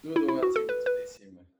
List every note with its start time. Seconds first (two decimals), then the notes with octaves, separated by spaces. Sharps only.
0.16 E4
0.29 E4
0.43 F#4
0.56 A4
0.69 B4
0.86 B4